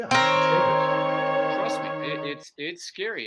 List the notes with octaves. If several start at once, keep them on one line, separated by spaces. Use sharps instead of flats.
D#3 C4 A#4 C#5